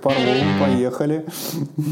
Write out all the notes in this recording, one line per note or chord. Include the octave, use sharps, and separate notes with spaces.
C3
A#3
G#3
B3
G2